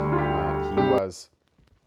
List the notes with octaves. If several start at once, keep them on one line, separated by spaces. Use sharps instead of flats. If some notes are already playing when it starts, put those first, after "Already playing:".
Already playing: D2 D3 G3
F4
G4
C3 G3 G4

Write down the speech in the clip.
uh, he was